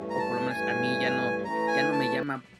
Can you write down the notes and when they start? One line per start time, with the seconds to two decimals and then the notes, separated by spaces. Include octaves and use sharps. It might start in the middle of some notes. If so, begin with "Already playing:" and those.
Already playing: G2 E3 A3 C#4
0.10 A#5
0.19 A5
0.50 G2 E3 A3 C#4 G#5
1.44 E3 A3 C#4 A#5
1.68 G#5
1.92 A5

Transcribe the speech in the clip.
O por lo menos a mí ya no, ya no me llama